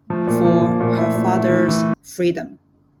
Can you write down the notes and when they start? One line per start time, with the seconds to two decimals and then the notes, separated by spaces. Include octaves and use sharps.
0.09 F3 A3
0.27 A#2
0.45 F3 A#3
0.62 F3
0.80 A#2 A3
0.98 E4
1.15 A#2
1.33 E4
1.50 E3
1.68 E3